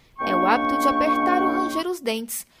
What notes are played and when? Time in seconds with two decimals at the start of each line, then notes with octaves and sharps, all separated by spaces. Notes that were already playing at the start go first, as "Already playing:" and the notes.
0.19 C#2 A#3 D4 G5 C#6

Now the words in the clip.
É o hábito de apertar ou ranger os dentes,